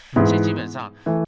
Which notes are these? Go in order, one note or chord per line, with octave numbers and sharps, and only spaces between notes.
G#2 E3 B3 E4
E3 A3